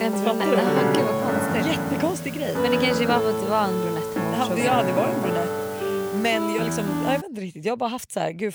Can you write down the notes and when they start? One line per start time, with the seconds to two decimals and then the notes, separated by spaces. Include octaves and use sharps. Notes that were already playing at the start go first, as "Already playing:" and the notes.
Already playing: G3
0.13 G3
0.39 G3 D5
0.53 F#3
0.67 D3
0.76 C#3
0.80 B2
0.94 A2 C#5
1.21 G2
1.28 F#2
1.35 G2
1.48 E2
2.55 F#2 B4
2.73 E2
2.90 F#2
3.09 A2 A4
3.62 A4
4.16 A2
4.60 C#3
4.70 B2 C#5
4.96 A2
5.23 G2 A4
5.77 G4
6.31 E4
6.58 E2
6.85 D4